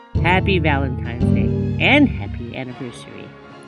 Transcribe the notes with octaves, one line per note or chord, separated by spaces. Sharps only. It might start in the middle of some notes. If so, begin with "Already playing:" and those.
E2 A2 D3 E3
C#2 G2 G3 A#3